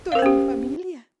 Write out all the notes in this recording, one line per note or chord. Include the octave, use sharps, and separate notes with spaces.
C#4 G4 A#4 C5 F5